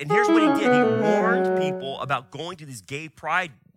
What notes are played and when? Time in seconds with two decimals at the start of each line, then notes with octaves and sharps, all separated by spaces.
0.10 G#4
0.28 E4
0.38 D#4
0.47 C#4
0.65 B3
0.83 A3
1.02 G#3
1.21 F#3